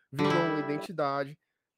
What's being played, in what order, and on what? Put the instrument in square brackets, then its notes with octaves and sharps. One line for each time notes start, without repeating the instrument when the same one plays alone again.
[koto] D3
G3
E4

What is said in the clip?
virou uma identidade.